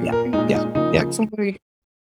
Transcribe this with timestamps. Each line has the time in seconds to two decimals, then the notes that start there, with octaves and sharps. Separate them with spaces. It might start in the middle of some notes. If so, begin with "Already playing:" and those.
Already playing: A#2
0.12 A#4
0.33 A#2 G#3 D#4
0.54 D#4
0.75 C#3 F3 A#3 D#4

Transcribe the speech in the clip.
Yeah, Mm, yeah, yeah. Somebody.